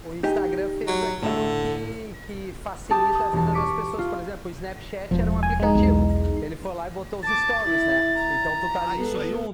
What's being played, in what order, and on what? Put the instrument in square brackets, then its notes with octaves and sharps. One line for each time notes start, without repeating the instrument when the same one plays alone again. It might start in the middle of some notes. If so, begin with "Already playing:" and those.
[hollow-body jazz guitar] D#4 G4 G#5
[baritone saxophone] F#3
[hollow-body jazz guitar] A2 E5 [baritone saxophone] D3
[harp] G4 A5 D#6
D#6
E1 A5
C#6 D6 B6 C#7 D#7
F4
[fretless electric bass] E1 F3
[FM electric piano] G#5
G#3 D#4
[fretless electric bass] B1 E2
[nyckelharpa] A5 D6 [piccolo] A6
[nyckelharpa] E4
A#5
B3 A4